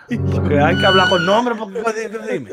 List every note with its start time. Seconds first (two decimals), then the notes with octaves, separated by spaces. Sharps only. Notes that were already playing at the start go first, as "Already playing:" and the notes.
0.11 F#2 C#3 G3
0.74 F#6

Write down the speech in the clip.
Porque hay que hablar con nombre, porque dime.